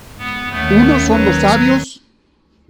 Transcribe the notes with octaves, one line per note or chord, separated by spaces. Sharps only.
G#2 B3
D#2 D#3 A3 B3 C#4
F#3 B4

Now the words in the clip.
Unos son los sabios,